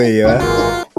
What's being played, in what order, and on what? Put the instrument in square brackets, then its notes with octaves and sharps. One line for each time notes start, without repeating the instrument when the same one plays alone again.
[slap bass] D2 C3 [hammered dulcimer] F#4
[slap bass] G#1 F#2 [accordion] E3 G#3 A#3 [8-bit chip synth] F4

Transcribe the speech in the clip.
ello, ¿ah?